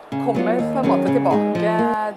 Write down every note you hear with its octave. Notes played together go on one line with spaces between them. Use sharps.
C#3
F#3 B3 F4
D#2
D#3 F#3 C#4 G#4
C#3
G#3 D#4 G#4
F3
A#3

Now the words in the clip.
kommer på en måte tilbake